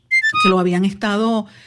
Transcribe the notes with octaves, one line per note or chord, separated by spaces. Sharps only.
C7
A6
D#6